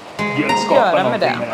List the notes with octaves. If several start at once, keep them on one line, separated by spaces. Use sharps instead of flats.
G#3
A#5